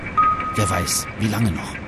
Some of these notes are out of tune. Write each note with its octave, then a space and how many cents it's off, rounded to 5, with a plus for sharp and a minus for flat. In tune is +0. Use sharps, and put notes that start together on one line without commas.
D#6 +10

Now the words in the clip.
Wer weiß, wie lange noch.